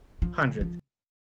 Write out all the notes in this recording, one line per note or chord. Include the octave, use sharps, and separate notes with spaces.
F3
F3